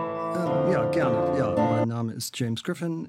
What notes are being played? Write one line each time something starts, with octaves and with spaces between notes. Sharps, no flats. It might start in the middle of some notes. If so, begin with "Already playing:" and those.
Already playing: A2 E3 E4
F2 D3 F3
F2 D3 F3
A2 F3 D4